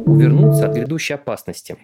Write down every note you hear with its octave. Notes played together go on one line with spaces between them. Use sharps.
D3 E4
A4 E5